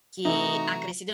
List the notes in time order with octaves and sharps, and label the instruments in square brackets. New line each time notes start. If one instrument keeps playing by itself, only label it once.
[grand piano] C3 E3 A3 [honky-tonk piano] D#4 [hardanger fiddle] F#4 A#5 [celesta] E5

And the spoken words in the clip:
que ha crecido